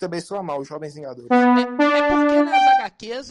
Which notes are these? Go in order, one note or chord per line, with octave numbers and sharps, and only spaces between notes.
B3
D4
G5